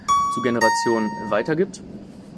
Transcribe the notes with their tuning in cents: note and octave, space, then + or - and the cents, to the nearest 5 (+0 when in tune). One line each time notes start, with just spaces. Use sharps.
C#6 +30
A#5 -10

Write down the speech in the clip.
zu Generation weitergibt